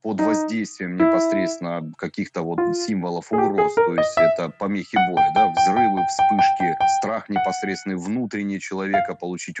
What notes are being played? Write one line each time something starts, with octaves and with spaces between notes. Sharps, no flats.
D#4
E4
F4
G#4
G4
G#4
A#4
D#5
E5
F#5
G5
G5
G5
G5
G5
G5
G5
G5
G5
F#5
F5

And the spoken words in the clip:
под воздействием непосредственно каких-то вот символов угроз. То есть это помехи боя, да, взрывы, вспышки, страх непосредственный внутренний человека получить